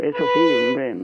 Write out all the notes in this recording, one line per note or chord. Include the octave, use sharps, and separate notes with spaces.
B4